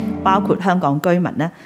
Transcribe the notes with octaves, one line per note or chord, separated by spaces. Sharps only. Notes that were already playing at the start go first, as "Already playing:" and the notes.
Already playing: F2 D3 G3 A3